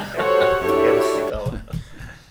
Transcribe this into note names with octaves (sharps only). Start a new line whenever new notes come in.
F#4 G4 A4 C5 C#5 F#5
D4 E4 F#4 G4 A4 C#5